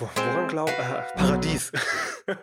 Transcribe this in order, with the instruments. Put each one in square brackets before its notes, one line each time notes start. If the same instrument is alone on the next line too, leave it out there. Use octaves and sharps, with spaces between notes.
[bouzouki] G#3 C4
F#4 B4 F5
[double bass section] B1 F#3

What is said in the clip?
woran glaub, äh, Paradies.